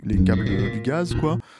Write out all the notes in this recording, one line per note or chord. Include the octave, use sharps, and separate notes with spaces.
F#2
A2
A#2
A#2
A#2